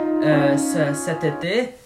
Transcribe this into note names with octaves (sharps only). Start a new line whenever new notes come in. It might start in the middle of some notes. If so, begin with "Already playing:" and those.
Already playing: D#4 F4
C#4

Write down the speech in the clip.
euh, ce- cet été.